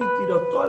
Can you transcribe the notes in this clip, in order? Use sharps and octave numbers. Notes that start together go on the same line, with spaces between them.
B4